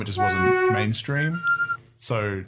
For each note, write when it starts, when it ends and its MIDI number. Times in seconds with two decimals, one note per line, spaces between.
0.16 0.82 66
1.15 1.26 91
1.32 1.73 89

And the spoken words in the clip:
It just wasn't mainstream. So